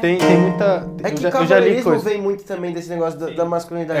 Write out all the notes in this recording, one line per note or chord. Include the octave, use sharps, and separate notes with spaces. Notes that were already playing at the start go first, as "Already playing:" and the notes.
D#3 F3 F#3 G#3 A#4 C5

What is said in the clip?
tem, tem muita. É eu que já, eu já li cavaleirismo coisa. vem muito também desse negócio da, da masculinidade.